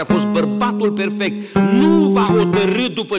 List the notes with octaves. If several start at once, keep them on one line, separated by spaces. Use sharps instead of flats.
G#3
G3
F3
F#3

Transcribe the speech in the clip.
a fost bărbatul perfect. Nu va hotărâ după